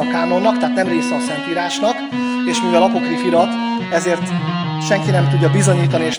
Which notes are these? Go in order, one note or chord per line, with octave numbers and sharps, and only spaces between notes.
B3
B3
C#4
B3
A#3
B3
A#3
F#3
F#3
F3
D#3
F3
D#3
C#3
B2